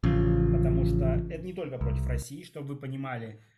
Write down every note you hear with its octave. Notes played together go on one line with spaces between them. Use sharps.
A1 C#3 F3
C2